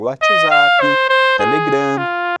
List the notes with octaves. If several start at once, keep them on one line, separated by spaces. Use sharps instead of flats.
D#5
F5
C5
C5
G#4
F4